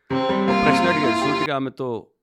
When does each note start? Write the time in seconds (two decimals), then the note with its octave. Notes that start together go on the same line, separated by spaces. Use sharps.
0.10 C3 C4
0.29 G3
0.48 A#3 F4
0.66 C3
0.84 A#3
1.03 E4
1.21 G4